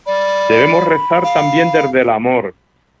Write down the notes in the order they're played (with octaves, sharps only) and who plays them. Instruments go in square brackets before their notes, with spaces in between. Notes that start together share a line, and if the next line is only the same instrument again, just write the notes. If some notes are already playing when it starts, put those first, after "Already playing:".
[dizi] D5 [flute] B5
[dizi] F5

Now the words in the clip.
Debemos rezar también desde el amor.